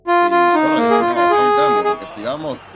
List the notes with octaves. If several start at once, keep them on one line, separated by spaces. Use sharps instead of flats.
F4
F4
D#4
A#3
G#4
F4
F4
G#4
G#4